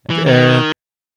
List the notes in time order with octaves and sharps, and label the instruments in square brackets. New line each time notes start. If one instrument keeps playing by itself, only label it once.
[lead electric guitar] E3
D#3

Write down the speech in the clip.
äh,